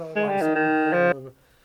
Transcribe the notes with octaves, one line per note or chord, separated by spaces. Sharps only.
G#3
G3
D#3
D#3
F3